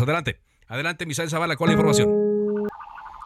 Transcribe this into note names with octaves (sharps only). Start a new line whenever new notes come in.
G#3